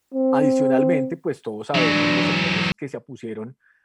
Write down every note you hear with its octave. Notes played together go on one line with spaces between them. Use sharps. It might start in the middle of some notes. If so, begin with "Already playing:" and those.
C4
E3 F#3 D4